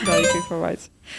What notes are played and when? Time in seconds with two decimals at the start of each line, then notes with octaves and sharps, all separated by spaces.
0.06 D6
0.12 D5
0.18 D#6
0.23 C5
0.29 B5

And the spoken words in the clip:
Да, и кайфовать.